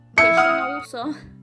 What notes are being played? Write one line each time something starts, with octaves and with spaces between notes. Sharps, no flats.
E4 C#7
F#5 D#6 F6